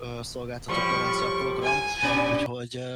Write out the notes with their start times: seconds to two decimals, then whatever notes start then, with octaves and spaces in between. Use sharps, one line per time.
0.69 A2 F3 G3 C#6
1.62 G#5
2.02 A#2 C#4 D5